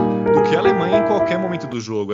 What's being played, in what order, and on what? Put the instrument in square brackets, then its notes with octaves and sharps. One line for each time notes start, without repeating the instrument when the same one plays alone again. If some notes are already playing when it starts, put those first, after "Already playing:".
Already playing: [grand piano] A#2 G3 A#3 D#4 [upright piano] G#5
[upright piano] A#4
G#4
G4
E4
E4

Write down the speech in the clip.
do que a Alemanha em qualquer momento do jogo.